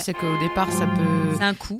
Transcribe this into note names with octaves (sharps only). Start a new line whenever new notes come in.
G#3 F4 C6
G#2 F3 F#3 G4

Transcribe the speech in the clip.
c'est qu'au départ ça peut c'est un coût.